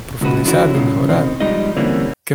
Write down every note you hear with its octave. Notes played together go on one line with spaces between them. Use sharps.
C#2 G#2 C#3 F#4 B4
D3 D#3 F3 C#4 E4 F#4
C2 F2 A2 C#3
B2 D#3 C4
F3 G3 G#3 D#4 D#5
D3 E3 G3 A#3 C4 C#4